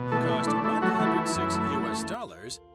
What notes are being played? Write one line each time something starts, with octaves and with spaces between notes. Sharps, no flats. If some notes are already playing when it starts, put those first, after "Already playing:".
Already playing: B2
E3 A3 A4
A3
A3 D4
A3 E4
F#3 A3 F#4
E3 F#4
E4
E3
E4
F#2
A3
A3
A3